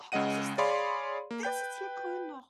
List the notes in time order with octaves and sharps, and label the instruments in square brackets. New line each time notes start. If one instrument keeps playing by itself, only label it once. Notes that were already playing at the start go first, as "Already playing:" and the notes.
[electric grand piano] C#2 C#3 G#3 D#5 F#5 D#7
G#4 C#5 D5 F5 B5 C6
A#3
B4 G5 G6